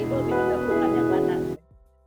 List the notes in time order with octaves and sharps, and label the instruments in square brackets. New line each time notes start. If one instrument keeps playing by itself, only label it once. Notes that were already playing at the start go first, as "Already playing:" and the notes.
Already playing: [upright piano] E1 E2 B2 E4 G#4
E1
B2 F#4 B4
E2
E1 E4 G#4
E1
E3 C#4 F#4
C#3